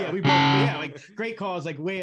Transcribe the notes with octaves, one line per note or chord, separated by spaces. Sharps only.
C#3 C#4 A5